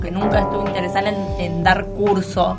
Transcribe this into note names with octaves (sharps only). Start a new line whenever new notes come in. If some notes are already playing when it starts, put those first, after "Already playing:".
C#2 D3 G3